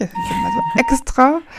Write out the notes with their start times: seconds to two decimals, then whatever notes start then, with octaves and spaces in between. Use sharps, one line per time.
0.15 A#5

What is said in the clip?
Das sind immer so extra